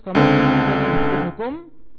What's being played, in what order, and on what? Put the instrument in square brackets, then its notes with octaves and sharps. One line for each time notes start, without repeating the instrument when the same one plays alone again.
[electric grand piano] C#2 D3 C4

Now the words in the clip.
komitmen dengan hukum-hukum